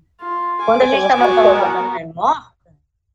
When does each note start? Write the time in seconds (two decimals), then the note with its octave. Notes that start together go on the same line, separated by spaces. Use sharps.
0.20 F4
0.61 G#5 D6
1.15 B3 F#4
1.51 A#4